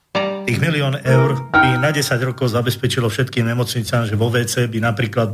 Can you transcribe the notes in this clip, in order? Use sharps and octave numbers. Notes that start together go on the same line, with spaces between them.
G3 D5 A#5
C#3
C3 E3 A3 A#4
D#4 G5 A#5 F6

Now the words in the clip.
tých milión eur by na 10 rokov zabezpečilo všetkým nemocnicám, že vo WC by napríklad